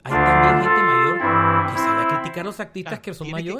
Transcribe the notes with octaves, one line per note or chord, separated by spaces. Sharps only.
D2 D3 D4 F4
F4 A4
G2 E3 C4 E4
C4 E4